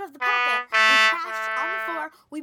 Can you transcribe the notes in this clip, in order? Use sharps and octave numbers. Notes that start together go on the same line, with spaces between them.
B3
A3
A3